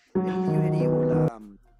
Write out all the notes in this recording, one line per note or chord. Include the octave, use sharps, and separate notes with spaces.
F#3
D#3
B3
D#3